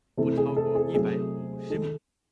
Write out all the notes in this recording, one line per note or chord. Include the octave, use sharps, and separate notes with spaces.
C3 E3 A3 A4
G#4
A4
G#4
C3 F#3 A3 G#4
D#3 G#3 A4